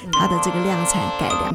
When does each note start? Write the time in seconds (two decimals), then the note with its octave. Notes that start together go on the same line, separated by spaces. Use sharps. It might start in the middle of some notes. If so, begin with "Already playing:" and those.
0.13 A#3 D4 A4 C5 C6
1.30 D#6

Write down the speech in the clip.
它的这个量产改良。